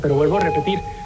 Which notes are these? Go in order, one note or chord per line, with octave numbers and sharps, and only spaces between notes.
A4
A#4
G#4
G#5